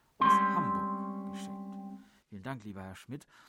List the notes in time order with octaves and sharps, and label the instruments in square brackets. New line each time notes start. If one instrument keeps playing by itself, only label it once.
[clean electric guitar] G3 G#3 C4 C#4 C6